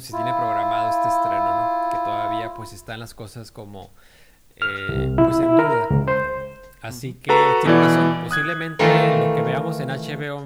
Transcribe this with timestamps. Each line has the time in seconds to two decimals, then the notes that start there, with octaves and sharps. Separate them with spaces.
0.13 E4 F4
4.62 F6
4.89 C2
5.18 E4
5.43 E4
5.59 A#4
5.90 C#2
6.08 C5
7.29 F#4 A4 B4 A#5
7.65 B2 E3 D5
8.31 D#6 F#6 G#6
8.79 D#3 E3 A3 F4 A4 A#4